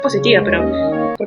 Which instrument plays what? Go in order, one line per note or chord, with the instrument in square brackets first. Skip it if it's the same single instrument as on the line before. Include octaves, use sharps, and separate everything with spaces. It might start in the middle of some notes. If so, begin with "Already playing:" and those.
Already playing: [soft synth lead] C#5
[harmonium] C#3
G#3
D#2
[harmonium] C#4 [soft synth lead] D#5
[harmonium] D#3
[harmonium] A#3 [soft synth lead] C#5